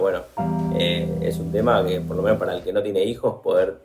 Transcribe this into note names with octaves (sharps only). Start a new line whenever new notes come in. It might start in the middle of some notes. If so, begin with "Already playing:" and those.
E2 F#3 G3 F5 A#5